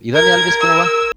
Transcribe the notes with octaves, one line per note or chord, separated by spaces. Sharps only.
A#4 G#6
E6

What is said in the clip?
¿Y Dani Alves cómo va?